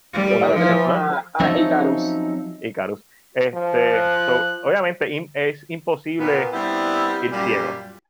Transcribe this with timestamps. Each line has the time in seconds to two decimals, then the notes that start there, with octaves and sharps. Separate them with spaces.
0.14 G3
0.54 F3
1.40 F3 F#3 C4 C#4 D#4 E5
3.54 F3
3.94 F#6
6.20 A#2 B3
6.53 G3 B3 C4 D4 E4
7.32 F#2 A#2 G3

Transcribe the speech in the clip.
ahora tenemos a, Icarus. Icarus. Este, so, obviamente es imposible ir ciego.